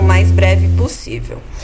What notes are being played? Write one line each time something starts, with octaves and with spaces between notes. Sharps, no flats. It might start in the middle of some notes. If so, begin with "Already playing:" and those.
Already playing: F2